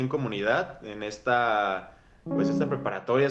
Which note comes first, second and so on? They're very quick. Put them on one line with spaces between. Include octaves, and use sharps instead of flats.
E3 C#4 G#4 G3